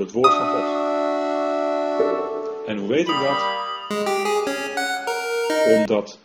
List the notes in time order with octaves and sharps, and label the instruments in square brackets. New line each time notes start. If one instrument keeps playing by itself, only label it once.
[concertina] D4 F#4 E5 [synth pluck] D#6
[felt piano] A4
[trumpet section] G3 A#3 B5 [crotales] D#6 F#7
[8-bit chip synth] G#3
G4
G#4
C#4
F#5
A#4
D#4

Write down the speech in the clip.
het woord van God. En hoe weet ik dat? Omdat